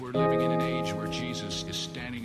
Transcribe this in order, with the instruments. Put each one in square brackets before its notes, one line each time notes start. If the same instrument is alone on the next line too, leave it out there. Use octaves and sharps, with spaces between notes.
[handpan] E3 C4 G#4 C5 D#5